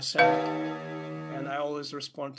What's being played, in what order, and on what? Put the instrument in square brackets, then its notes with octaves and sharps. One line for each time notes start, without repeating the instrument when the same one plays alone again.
[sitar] D#2 [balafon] B4 F5